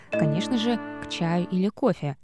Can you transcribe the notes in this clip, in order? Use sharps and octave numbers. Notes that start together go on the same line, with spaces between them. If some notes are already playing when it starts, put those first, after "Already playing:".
A2 D4 D#5 E7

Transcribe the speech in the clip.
Конечно же, к чаю или кофе.